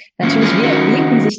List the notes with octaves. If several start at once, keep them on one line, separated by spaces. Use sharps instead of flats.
D#3 A#3 C#4
F4 G#4
D#4 F#4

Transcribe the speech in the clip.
natürlich wirken sich